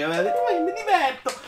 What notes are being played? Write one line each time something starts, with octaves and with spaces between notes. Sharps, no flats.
D5
F5
B4